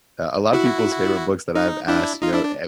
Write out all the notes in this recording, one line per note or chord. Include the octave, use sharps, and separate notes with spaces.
E4 F#4
D#4
D4 E4
D#4 F4
D4 E4
D4